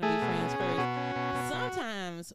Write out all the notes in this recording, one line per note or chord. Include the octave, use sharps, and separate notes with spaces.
A3 G#4
B2
C#4
B2
B2 F#4
C#4
B2
B2
B2